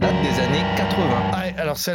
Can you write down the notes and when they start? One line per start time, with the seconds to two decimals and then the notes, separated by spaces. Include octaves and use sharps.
0.02 C#2 G2 F3 F#3 A#4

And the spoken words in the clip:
date des années 80. Ah, alors c'est